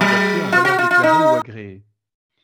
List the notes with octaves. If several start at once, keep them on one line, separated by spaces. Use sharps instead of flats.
F#3
F4
F#4
F4
F4
D#4